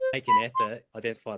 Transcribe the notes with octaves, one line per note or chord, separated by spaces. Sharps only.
C5
B5
C6